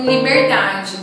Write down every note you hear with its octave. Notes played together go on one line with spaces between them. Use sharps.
D#3 C5
C5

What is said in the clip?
liberdade.